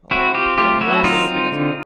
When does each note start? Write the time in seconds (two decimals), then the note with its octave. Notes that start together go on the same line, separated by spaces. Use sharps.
0.11 C4 E4 F#4
0.34 C4 F4 G4
0.58 A3 F4 G4
0.81 F#3 E4 F#4
1.04 C4 D#4 F4
1.28 C4
1.52 D3